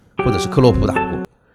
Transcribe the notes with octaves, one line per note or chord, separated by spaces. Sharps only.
F#3 G4 G5
C4
F#3 A4 A5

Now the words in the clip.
或者是克洛普打不过，